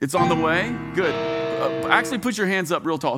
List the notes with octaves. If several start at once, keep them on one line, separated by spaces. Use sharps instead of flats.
C2 A#2 D#3 G5
E4 A#4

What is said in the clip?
It's on the way? Good. Uh, actually, put your hands up real tall.